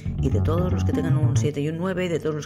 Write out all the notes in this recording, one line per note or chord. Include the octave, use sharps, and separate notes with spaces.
F1
D2
F#2
G1
D#2
F#2
C4
C3
A#2
A2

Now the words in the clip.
y de todos los que tengan un 7 y un 9, y de todos los